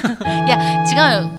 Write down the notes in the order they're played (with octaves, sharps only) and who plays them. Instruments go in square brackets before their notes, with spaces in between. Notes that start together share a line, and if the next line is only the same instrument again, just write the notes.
[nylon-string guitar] D3 E3 [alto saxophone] G#5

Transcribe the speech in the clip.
いや、違う。